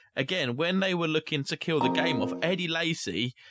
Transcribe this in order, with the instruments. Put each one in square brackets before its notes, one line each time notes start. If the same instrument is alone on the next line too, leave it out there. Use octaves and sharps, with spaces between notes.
[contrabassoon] F2 [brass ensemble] F3 D#4 A#4 [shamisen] G4 D#5 A#5